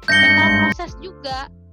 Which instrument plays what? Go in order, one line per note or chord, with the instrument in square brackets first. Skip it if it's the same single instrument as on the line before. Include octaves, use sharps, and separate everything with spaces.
[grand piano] G2 [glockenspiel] G6 A#6 C#7 G7
[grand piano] G2
G#2